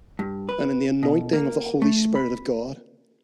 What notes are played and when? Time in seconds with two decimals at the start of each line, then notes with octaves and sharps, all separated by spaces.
0.19 G2
0.49 B4
1.03 B2
1.33 A#3
1.82 A3
2.15 B5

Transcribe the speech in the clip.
and in the anointing of the Holy Spirit of God